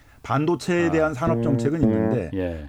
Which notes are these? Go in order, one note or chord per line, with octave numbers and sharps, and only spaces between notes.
A#2
A2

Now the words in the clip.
반도체에 아. 대한 산업 정책은 있는데 예.